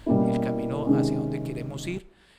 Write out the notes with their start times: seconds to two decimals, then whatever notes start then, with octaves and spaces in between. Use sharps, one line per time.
0.06 B2 G3 A#3 C#4 E4
0.86 C3 D#3 G#3 C#4